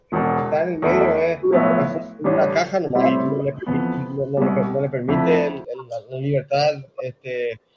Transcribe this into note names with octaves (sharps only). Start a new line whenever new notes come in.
E1 E2 B2
E2 D3 A3 E4
B1 A2 F3 B3 E4
A1 A2 G3 D4
A2 G3 C4 E4
F2 E3 B3
C2 B2 G3
F2 D3 A3 E4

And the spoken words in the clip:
que está en el medio es, es como una caja nomás y no le permite, no, no le, no le permite el- el- la, libertad este,